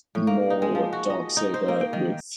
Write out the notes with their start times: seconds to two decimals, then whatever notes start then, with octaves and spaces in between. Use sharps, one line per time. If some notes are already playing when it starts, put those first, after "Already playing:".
0.15 A2
0.27 A#3
0.50 D#4
0.62 G#3
0.75 F3
0.93 F#4
1.10 D#5
1.37 D#4
1.54 C5
1.68 A#3
1.81 G5
1.93 D#3